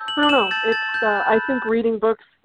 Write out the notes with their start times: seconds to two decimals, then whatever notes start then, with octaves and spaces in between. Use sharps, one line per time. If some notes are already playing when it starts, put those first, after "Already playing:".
Already playing: A5 E6 G6
0.08 F#7
0.23 F#7
0.29 E7
0.51 A5 E6 G6 A6
0.72 A6
0.94 G6
1.15 B5 F#6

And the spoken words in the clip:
I don't know. It's uh, I think reading books